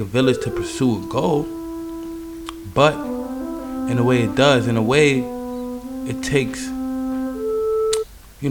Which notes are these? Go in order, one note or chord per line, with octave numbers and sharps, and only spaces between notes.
B4
A4
G4
F4
E4
D4
B3
C4
E4
C4
D4
C4
B3
B3
C4
C4
A4